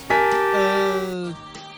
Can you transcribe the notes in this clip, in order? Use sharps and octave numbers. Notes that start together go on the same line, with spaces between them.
G4 A#4 G#5 A5 B6